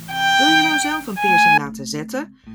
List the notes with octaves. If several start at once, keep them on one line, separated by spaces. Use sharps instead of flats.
G5
G#5